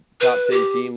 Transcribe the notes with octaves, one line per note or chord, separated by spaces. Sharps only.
B4
G4